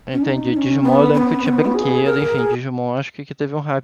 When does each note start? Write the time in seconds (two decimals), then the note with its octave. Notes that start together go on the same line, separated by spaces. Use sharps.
0.13 C#4
0.22 D#4
0.53 D#4
0.57 C#4
0.83 B3
1.14 C#4
1.18 B3
1.44 C#4
1.49 B3
1.66 F#4
1.74 G#4
2.05 A#4
2.35 A#4
2.38 G#4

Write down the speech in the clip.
Entendi. Digimon eu lembro que eu tinha brinquedo, enfim, Digimon acho que, que teve um hype